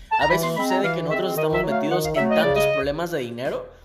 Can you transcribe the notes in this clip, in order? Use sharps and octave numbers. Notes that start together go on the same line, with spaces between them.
A5
A#5
E3 B5
C6
G#3 C4 B5
A#5
E3 F5
G#3 C4 E5
D#3 D#5
E5
F#3 A3
F5
D#3 F#5
F5
F#3 A3 E5
D#5
C#3 D5
D#5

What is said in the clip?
A veces sucede que nosotros estamos metidos en tantos problemas de dinero